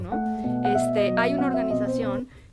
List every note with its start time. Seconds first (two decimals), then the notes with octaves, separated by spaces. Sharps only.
0.12 A3 F#5
0.44 B2
0.65 F#5
0.75 B2 E5
0.97 D#5
1.07 F#3
1.17 E5
1.38 C4 F#5
1.54 E5
1.70 B2 D#5
1.86 C5
2.01 B2 C5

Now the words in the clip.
¿no? Este, hay una organización